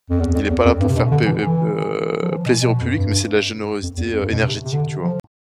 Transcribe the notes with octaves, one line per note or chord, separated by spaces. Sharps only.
F2
E2
F2
E2
F2
G2
C3
B2
D3
E3
E3
F3
E3
B2
B2
F2
G2
F2
E2
F2
G2
B2
C3
C3
D3
F3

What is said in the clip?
il est pas là pour faire plaisir au public, mais c'est de la générosité énergétique, tu vois?